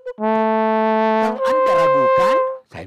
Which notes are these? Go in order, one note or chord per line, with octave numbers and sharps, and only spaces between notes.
A3
C5